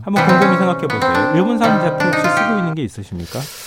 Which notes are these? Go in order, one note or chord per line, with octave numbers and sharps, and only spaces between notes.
C3 E3 G3 B3
C4
C#4
B3
C4
D4
C3 D#3 G3
D4
D#4
F4
G4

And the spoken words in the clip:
한번 곰곰이 생각해 보세요. 일본산 제품 혹시 쓰고 있는 게 있으십니까?